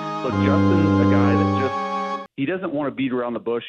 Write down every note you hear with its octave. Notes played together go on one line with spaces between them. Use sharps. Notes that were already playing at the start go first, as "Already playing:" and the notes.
Already playing: D#3 G#3 D#4
G2 G#3 C4 F4 C5
G3 C#4 G#4 C#5